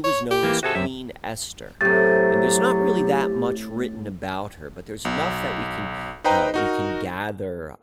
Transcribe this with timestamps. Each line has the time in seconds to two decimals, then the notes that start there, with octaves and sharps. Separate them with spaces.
0.04 C#5
0.31 G4
0.43 E3 A#3
0.63 C3 F#4 G#4 A4
0.75 F#2 C3 E5
1.81 A2 C3 F#3 G4 A6
5.05 B1
6.24 D#4 B4 C5 D#5 G5 A#5
6.54 D#4 F#4 A#4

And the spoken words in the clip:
was known as Queen Esther. And there's not really that much written about her, but there's enough that we can uh, we can gather